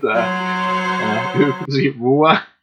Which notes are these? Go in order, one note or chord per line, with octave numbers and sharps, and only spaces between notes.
F#3 C5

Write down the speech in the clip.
Det er eh, ukens Iboa.